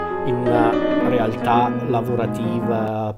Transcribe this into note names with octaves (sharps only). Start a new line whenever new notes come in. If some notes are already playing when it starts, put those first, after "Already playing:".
Already playing: F2 G#4
F#3
F#3
F2 D#4
D4
F#3 D#4
D4
F#3 D#4
D4
G#3 B3
B2
G#3
A#3
B2 B3
B2
B2
G#2
G#3
F3
G#3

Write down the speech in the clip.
in una realtà lavorativa,